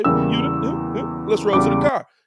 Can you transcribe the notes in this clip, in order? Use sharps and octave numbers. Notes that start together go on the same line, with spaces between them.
E2 C#3 E3 G3 A#3 E6
E2 C#3 G3 D6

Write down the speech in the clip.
you, let's roll to the car.